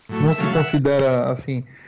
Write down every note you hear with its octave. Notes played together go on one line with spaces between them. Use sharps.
A2 F#3 A3
E5
C#3 F#3 A3 F5
E5 F#5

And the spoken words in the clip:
não se considera assim,